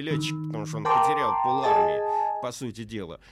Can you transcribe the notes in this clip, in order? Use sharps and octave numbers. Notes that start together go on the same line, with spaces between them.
D#3
A#4 G5 A5 A#5 C6 D6
G#4 D#5 G#5 A5